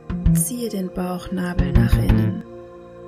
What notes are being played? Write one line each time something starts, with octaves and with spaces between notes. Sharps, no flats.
F3
E3
C#3
A#2
A#2
A2